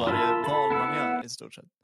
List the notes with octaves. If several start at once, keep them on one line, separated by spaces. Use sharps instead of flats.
F4 A#4 E5 A5 B5
A4 B5
B3 E4 F#5 E6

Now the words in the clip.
varje val man gör i stort sett.